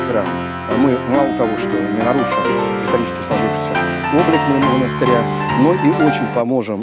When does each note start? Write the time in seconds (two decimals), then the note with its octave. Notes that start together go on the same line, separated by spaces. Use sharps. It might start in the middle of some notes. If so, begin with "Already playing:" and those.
Already playing: F2 C3 F3 F4
0.26 F2
0.71 C3 F3
1.14 C2 D#4
1.43 F4
1.57 A#2 G3
1.72 D#4
2.00 C2 F4
2.18 D5
2.31 C5
2.45 A#2 G3 A#4
2.58 A4
2.87 F2 C5
3.31 D3 A3
3.75 F2 G5
4.04 A5
4.18 D3 A3
4.33 A#5
4.62 D2 C6
5.06 D3 G3 C6
5.40 A5
5.49 D2 A#5
5.78 A5
5.92 D3 G3
6.00 F5
6.07 G5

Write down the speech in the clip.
храм. А мы мало того, что не нарушим исторически сложившийся облик монастыря, но и очень поможем